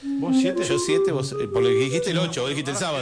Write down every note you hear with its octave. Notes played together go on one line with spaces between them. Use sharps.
C#4
C4
C#5
F4
F4
G4
C#3
G#4
G4
B4
E3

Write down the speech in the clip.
¿Vos siete? Yo siete, vos, eh, por lo que dijiste el 8, vos dijiste el sábado.